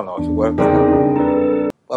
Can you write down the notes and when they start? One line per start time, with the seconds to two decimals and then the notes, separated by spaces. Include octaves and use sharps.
0.18 E2 D4
0.58 E2 C#3 G3 C4 D4 D#4 G#4 A#4
1.16 A4 B4 A#5